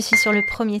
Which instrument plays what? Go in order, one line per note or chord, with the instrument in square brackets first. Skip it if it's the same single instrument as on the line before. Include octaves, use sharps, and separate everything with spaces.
[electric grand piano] C7